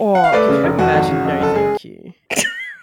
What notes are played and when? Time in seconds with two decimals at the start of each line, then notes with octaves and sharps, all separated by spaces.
0.15 F#5
0.24 F5
0.32 A3 B4 D5
0.49 C#3
0.63 F1
0.79 F2 F#4
0.94 G#1
1.09 C#3
1.25 F2
1.40 F#1 A4
1.55 G#3 G#4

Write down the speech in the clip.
Oh, could you imagine? No, thank you.